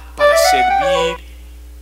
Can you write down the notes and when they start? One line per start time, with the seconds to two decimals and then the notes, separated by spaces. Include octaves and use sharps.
0.20 D5
0.32 E5
0.45 F#5
0.57 F#5
0.70 G5
0.82 C#5
0.95 B4